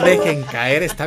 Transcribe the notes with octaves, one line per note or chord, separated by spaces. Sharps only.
C5
G#4
D5